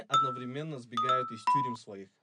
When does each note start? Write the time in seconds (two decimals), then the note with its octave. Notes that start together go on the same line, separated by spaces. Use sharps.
0.14 E6
0.97 D#6
1.09 E6
1.47 B5